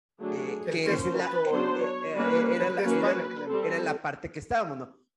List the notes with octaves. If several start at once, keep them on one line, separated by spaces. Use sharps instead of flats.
D3 F#3 A3 D4 G#4
F3 A#3 C#4 C5
B4
F#3 B3 D4 C5
C#5
G3 A#3 C#4 B4
B4
F#3 A#3 C#4 B4
G3 C4 A4